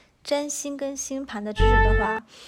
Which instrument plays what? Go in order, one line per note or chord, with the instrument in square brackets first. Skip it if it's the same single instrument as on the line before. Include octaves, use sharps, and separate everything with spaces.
[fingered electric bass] F#1 [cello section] A4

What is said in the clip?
占星跟星盘的知识的话，